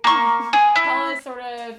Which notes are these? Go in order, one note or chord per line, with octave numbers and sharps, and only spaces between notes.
A#3 C#6
G#4
E4